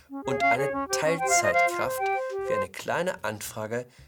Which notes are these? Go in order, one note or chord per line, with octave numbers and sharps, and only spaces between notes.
C#4
G#4 C#5
C#4 F5
G#4 C#5
C#4
G4 C5
C#4 D#5
G4 C5 G5
F4 F5
D#5
C5 F5
F4
C5
G4 G5
C5
G4
C5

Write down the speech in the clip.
und eine Teilzeitkraft, wie eine kleine Anfrage